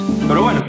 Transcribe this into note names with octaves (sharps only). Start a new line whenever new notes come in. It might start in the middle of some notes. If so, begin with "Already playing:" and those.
Already playing: G3 D6
D2
D2
D6
D3 B5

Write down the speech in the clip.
Pero bueno.